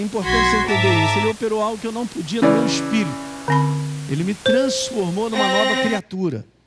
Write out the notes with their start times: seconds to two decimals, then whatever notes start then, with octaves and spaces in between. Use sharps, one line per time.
0.23 B1 F#4 C6 G#6 B6
0.68 G#2 E5 A5 A#5 D6
2.42 C#3 E3 D5
3.48 D3 C4 B5
4.46 C5
5.34 C4 A#6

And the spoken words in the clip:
importante você entender isso. Ele operou algo que eu não podia no meu espírito. Ele me transformou numa nova criatura.